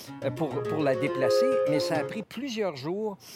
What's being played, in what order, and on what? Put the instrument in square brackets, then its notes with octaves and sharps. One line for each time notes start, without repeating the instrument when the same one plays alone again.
[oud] C#3 [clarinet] C#4
[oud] B2 [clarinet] D4
[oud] C#3 [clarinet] F4
[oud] B2 [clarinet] G#4
[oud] A2 [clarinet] G#4
[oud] F3 [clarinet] G#4
[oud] F#3 [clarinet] F#4
[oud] F3 [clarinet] F4
[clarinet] G#4
[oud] F3
D3
[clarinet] D4
F4
D4
[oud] C#3 [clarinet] G#4